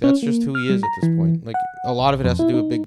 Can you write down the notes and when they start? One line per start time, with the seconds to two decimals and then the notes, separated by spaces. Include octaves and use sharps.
0.04 C#4
0.23 A#3
0.55 F6
0.70 G3
0.83 A#5
1.03 E3
1.54 F#5
2.00 A#1
2.24 F2
2.39 E4
2.54 D#4